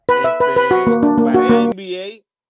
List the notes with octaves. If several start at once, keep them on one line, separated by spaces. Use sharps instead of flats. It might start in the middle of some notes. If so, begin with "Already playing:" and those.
B4
E5
B4
B4
F#4
A#3
D4
A#3
F#4
A#3